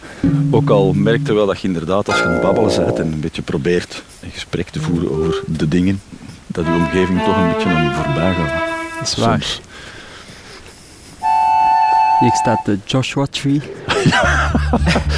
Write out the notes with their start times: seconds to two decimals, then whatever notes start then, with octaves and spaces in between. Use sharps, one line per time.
0.24 D3 E3 C#4
2.09 A#1 G#4 F5
4.73 D#3
5.11 G4
6.62 E4
7.14 A3
7.66 F4
7.99 E4
11.21 F#5 G5 A5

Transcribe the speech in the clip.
Ook al merkte wel dat je inderdaad als je aan het babbelen bent en een beetje probeert een gesprek te voeren over de dingen, dat je omgeving toch een beetje aan je voorbij gaat. Dat is waar. Soms. Hier staat de Joshua Tree.